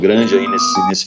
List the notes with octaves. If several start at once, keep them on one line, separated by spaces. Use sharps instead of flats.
A#3
B3
D#6
D6
G#5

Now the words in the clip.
grande aí nesse, nesse